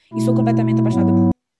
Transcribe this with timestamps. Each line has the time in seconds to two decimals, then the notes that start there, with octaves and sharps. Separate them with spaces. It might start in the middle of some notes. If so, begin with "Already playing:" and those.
0.13 B2 A3 E4
0.90 G#2 F#3 B3 E4